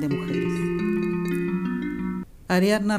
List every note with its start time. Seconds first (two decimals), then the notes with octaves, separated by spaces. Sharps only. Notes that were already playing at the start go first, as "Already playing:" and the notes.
Already playing: C#4
0.11 F3 F#4 G#4
0.28 D4
0.34 F4 G4
0.45 F3
0.56 F4
0.62 F3
0.79 G#3 F4
0.97 F3
1.03 F4
1.13 F3
1.25 F4
1.31 C#4
1.48 F#3
1.65 B3
1.82 D4
1.99 F#3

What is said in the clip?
de mujeres. Ariadna